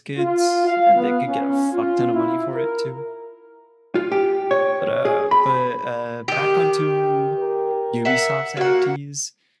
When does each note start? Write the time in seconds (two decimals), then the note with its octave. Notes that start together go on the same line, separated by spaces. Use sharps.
0.17 F4
0.66 F5
0.96 B3
1.26 C#4
1.72 F4
2.13 E4
2.53 A#4
3.95 F4
4.12 G4
4.51 C#5
5.05 G#4
5.31 B5
6.28 D#3 G4
7.38 A#4
8.05 E5 F#5
8.57 A#3 F#4 F#5